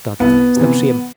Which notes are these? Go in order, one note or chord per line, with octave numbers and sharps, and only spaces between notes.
C2 B3
C3 E3